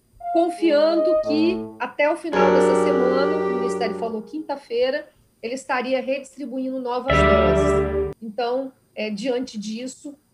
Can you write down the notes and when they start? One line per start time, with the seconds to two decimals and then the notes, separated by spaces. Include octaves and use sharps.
0.21 F5
0.58 G#3
0.92 D#5
1.24 A2
2.33 F#2 D4 G4 G#4 A#4
7.10 D2 D3 G3 G4 G#4 D5 E5